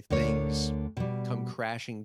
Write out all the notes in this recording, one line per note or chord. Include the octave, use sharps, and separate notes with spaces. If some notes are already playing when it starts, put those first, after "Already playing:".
D2 D3 A#4 C#5
B2 G3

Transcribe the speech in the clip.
things come crashing